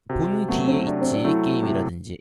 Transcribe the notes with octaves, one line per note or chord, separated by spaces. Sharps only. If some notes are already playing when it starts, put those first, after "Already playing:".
C3 F#4
F#4
F#3 A3 B3
C4
C3 D4
C4
D4
F#3 A3 E4
C3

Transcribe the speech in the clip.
본 뒤에 있지, 게임이라든지.